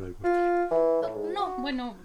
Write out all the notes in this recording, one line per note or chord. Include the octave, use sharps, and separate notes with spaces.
F4
E3
A2
G#2
F#4